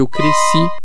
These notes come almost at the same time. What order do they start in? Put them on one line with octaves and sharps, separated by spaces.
B5 D#5 C6